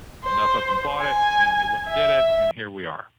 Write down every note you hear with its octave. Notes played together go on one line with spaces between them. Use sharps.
C5
G#5
E5